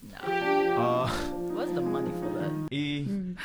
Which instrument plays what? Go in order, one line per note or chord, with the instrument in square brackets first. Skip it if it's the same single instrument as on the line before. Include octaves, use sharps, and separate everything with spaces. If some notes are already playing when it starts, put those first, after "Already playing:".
[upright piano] F3 [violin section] G4
[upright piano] D4
F3
A#3
F3
D4
F3
D#4
F3
G#3
F3
D#4
D#3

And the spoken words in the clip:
Nah. Uh Where's the money for that? I Mm.